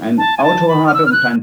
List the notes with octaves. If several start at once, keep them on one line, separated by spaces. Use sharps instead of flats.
A5
G#5
A5
B5
F6
E6
F6
F#6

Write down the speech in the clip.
ein Auto habe und kein